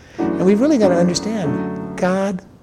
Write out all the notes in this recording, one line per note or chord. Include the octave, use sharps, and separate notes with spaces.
F#2 E3 A3 D4 F#4
F#2 E3 A3 D4 F#4
F#2 D3 F#3 A3